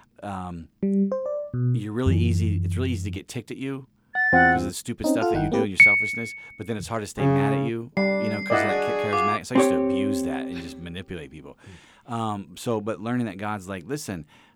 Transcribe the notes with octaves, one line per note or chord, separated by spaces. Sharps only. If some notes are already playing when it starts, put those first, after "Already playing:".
G3
C5
D5
B2
F#2 E3
F#5 A6
E2 C4 F4 F#5
C4 C#4 D#4
F4 A4 F#5 F6
G1 D#3 D#4 E4 F#5 G5
A#3 C4 G4 B4
C#7
C#3
G3 D4 C7
A#2 G3 A#3 E4 D5 D#5 F#5
D4 F#4 G#4
F4 D6
C4 G4 C#5